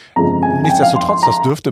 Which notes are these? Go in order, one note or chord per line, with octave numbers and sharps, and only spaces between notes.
G1 F2 C#3 F3 G#3 A#5
G#5
G#5
G5
F5
C6
C6
A#5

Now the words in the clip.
Nichtsdestotrotz, das dürfte